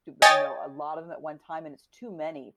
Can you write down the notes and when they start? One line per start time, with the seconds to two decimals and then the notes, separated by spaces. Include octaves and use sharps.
0.22 C#5 D#5 G5 G#5 A6